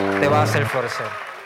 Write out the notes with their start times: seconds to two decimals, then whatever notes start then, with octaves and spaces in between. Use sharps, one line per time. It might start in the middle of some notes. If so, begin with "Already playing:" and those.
Already playing: G2
0.27 A2